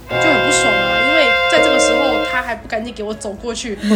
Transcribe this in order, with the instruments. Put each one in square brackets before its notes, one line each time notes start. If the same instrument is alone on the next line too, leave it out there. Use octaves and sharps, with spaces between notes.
[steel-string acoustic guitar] B2 E3 F#4 [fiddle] C5 F5
[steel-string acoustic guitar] D#4 A#4 C#5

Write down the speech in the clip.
就很不爽啊，因为在这个时候他还不赶紧给我走过去，